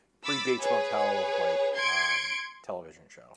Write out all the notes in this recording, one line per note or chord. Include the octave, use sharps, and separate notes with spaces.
B5 D6 E6 A6
G#4 B4 C#5
C6 G#6 C#7 D7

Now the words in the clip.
pre Bates Motel like um, television show.